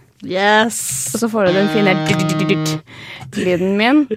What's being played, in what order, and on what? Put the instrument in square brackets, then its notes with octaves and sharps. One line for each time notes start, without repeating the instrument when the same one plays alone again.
[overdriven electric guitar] D#3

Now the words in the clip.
Yes. Og så får du den fine lyden min.